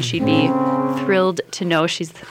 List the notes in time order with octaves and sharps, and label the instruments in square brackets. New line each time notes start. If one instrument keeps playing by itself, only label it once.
[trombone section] C#3 C4 [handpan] A3 C#4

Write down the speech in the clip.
Mm-hmm. She'd be mm-hmm. thrilled to know she's